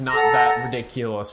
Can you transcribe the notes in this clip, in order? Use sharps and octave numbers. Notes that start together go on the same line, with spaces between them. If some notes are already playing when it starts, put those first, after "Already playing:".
A4 F#5 A#5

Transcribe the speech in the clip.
not that ridiculous